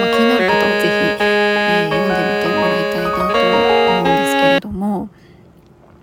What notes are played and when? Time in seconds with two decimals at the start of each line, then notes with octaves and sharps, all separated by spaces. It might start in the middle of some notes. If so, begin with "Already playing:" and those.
Already playing: A#3 D#5
0.13 C#5 C#6
0.39 F#3
0.48 G#3 A#4 A#5
1.20 G#3 G#4 G#5
1.56 G#4 G#5
1.91 G#3 C#5 C#6
2.09 F#5 F#6
2.45 D#5 D#6
2.56 A#5
2.62 C#5 C#6
2.98 F#6
3.05 D#6
3.13 C#6
3.20 D#5 D#6
3.29 G#3
3.34 A#3 C#5 C#6
3.52 A#4 A#5
3.64 F#5
3.69 G#4 G#5
3.87 A#4 A#5
4.05 C#4 G#4 G#5
4.42 C#5